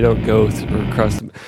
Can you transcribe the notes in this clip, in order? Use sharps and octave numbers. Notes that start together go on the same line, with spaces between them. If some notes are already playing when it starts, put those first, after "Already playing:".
A#1 F3
F#2 A2 F3
F#2 B2 D3
D#1 B2 D3 G3
E1
G1 E2 G#2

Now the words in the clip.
don't go th- or across them.